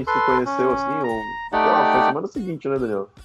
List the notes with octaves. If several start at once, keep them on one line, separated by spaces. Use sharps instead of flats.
A4 B4 C6
C#4
A#5
A3 D#4 G4 D5 F#5 G5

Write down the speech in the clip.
gente se conheceu, assim, ou sei lá, foi semana seguinte, né, Daniel?